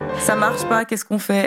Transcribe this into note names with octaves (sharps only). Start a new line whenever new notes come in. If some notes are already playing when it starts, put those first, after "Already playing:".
Already playing: D#2 D3 G3 B4
C5
C5
B4
B4
F4